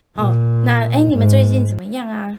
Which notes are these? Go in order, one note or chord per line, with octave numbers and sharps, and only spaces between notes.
A#2
G#2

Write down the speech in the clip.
哦，那哎，你们最近怎么样啊？